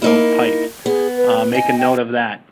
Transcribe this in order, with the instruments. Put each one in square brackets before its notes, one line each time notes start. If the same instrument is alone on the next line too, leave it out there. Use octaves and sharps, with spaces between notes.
[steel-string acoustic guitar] A#3 D#4 E4
[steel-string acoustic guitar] B3 [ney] G#4
[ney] B4
[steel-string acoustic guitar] D#4 [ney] G#5
[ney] G5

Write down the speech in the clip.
those pipes. Uh, make a note of that.